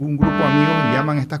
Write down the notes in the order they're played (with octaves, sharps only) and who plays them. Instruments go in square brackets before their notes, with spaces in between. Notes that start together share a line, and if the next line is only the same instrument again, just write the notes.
[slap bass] G3 D4 [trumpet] A3